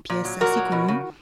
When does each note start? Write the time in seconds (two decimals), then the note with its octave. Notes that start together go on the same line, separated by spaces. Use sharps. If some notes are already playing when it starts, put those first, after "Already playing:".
0.10 A#2
0.25 F#3
0.41 A#2 F#4 A#4
0.57 F#3
0.72 B2
0.88 C#3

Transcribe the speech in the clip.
pièce assez connue